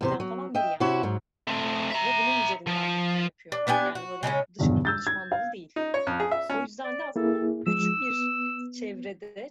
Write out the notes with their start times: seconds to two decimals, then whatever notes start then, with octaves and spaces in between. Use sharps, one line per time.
0.01 E2 C3 C5
0.20 F#3
0.55 D#5 E5 G5
0.80 C3 C#4 E4 F#4
1.03 G#2 F#3
1.47 A3 C4
1.90 E5 A#5
2.67 F3
3.52 D4
3.67 B3 D4 G4 G#5
3.95 F#4
4.23 C#3 G#3 A3 C#4
4.59 G#1 E2 G2 B2 D3 F#3
4.85 E6 G6 A6
5.07 G#6
5.32 F5
5.76 D#4
5.94 C#5
6.07 F2
6.20 G#4
6.31 E5
6.50 C#4
6.84 D5
7.16 A#3 E4 G#4 A4
7.67 F3 G#3 E6
8.10 B3